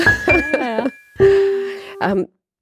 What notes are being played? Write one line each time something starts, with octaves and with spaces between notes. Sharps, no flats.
G#6
D7
G4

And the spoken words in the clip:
ja, ja, ja. Ähm,